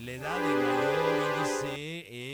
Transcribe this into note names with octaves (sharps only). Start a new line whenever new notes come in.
D4 G4 G#4 B4 C5